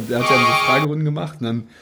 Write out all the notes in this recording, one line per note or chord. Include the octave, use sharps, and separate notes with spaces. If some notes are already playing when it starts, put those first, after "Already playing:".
G#4 D#5 G5 C#6 D6 F6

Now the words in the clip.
Der hat ja dann so Fragerunden gemacht und dann